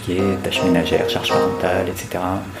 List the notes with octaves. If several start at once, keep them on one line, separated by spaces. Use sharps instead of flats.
C2
C3 D#3
A#2
G#3 C4 F#4 A#4
F2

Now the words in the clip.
qui est tâches ménagères, charge parentale, etc.,